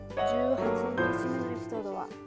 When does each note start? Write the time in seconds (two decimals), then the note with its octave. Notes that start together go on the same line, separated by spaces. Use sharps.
0.17 C#5 D#5 E5 F#5
0.58 F#3 A3 A#3
0.98 A2 F3 C5 G6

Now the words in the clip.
18日目のエピソードは